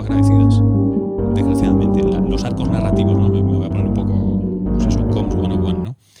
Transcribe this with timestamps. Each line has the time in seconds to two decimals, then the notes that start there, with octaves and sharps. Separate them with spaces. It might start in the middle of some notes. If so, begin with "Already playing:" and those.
Already playing: G#1 G#2
0.09 C#4
0.31 A#3
0.53 C#4
0.74 G3
0.96 G3
1.18 G1 G2 A#3
1.39 C#4
1.61 G1 G2 G3
1.83 G3
1.98 F2
2.05 F#1 F#2 G3
2.27 C4
2.34 G1 G2
2.49 E3
2.63 F#1 F#2
2.70 E4
2.84 F#2
2.92 G1 G2 G3
3.13 C4
3.35 E3
3.57 E4
3.70 F#2
3.79 G1 G2 A#3
4.00 D4
4.22 F#3
4.44 F#3
4.66 G#1 G#2 A#3
4.80 A2
4.87 G#1 G#2 D4
5.09 F#1 F#2 F#3
5.31 F2 F#3
5.53 F2 G3